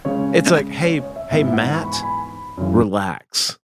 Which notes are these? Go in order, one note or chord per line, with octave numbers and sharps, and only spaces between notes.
C#3 G#3 C#4 C#5
C#5
C#5
E5
G#2 E3 B3 E5
E5
F#5
C#6
B5
G#5
B5
F#2 C#3 E3